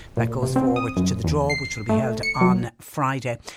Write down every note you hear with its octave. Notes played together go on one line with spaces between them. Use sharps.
A#2
C3
C4
D#6
F#2
E2
C7
A3
C#7
F#3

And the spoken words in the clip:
that goes forward to the draw, which will be held on Friday.